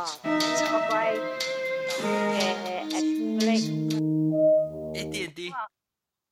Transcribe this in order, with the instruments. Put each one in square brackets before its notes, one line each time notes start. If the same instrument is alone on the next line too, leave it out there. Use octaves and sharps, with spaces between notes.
[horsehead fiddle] D#4 E5
C5
G#3 A#4
[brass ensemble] D#4
A3
D#3
D#5
D#2